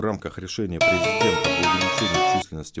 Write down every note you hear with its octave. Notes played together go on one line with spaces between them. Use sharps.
E4
A3
A#4
C#4
D#4
C#5
D5
F#4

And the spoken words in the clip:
рамках решения президента об увеличении численности